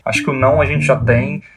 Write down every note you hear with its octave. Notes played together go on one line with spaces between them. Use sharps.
D4
A2 C4
F#1
D3 A#3
A#1 F#2 A#2 D#3
G3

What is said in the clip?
Acho que o não a gente já tem.